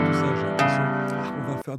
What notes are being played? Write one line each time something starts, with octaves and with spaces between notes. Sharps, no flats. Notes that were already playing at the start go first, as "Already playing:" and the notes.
Already playing: G2 D3 E3 B3
C#3